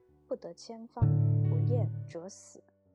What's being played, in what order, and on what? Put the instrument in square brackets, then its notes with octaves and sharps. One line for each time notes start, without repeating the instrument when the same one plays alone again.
[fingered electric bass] A2 D3